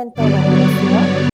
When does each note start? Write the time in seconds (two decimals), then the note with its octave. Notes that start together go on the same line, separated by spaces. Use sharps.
0.14 G2 D3 F#3 B3 D5
0.49 C#5